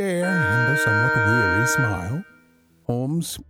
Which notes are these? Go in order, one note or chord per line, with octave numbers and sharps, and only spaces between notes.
D#4 A#4 F6